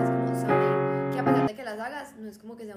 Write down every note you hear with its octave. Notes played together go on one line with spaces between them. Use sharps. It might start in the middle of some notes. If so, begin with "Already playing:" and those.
Already playing: C3 F#3 A#3 F4
C#3 F#3 C#4 G#4
C#3 F3 C4 F4 G#4